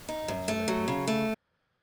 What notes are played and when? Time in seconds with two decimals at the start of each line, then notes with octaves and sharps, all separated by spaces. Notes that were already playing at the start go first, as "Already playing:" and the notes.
0.09 D#4
0.28 F#2
0.48 A3
0.68 F#3
0.88 C#3
1.07 A3